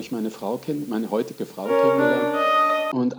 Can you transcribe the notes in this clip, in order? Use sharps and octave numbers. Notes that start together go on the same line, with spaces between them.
C#4 A#4
D4
D#5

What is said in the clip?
ich meine Frau kennen, meine heutige Frau kennengelernt und